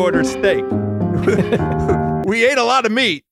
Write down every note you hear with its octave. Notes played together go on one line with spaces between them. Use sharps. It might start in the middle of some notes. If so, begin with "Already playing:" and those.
Already playing: G3
C4
G4
G#2
F3
G#3
D#2
D#2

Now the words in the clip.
ordered steak. we ate a lot of meat.